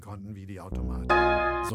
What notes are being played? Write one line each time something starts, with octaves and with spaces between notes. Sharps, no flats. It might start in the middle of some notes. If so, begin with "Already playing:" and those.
B1
F4 D#5 G#5